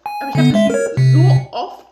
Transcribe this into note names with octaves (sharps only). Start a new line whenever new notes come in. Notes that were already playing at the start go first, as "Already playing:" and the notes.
G#5
D3 B3
G#3 E5
A#4 C#5
C3